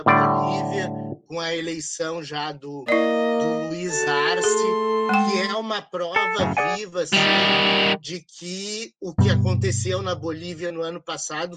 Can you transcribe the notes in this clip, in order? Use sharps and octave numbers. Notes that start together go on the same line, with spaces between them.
A2 D3 G3 D5
A#3 E4 D5 D#5
F#4 A4 A5
A3 G#4 C6
G#3 G5
A4
F#2 A2 C#3
G#4 C5 D5 F#5 G#5
D#3 G3
G2 B2 G3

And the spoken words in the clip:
à Bolívia, com a eleição já do, do Luiz Arce, que é uma prova viva, assim, de que o que aconteceu na Bolívia no ano passado